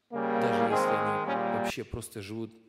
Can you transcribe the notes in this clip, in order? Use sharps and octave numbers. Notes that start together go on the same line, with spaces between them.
C#3 G3 A#3
A#4
D#3 G#3 C4 G#4
C4
A#2 G3 A#3 C#4